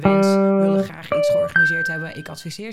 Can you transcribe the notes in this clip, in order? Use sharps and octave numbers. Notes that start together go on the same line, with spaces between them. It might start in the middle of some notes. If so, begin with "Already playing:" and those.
G3
D5
G6